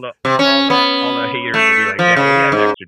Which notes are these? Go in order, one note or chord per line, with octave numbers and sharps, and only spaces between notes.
C3
C#4
B3
A3
F3
C#3
G#2